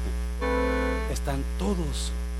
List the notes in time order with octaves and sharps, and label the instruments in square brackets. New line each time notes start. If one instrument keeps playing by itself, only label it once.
[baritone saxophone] A3 [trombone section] C4 B4